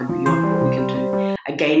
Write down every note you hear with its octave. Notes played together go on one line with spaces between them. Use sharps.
F3
E3 C5
G3
C3
G3
G3
G3